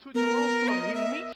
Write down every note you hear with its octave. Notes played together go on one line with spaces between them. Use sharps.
B3 A#4
D#5
E5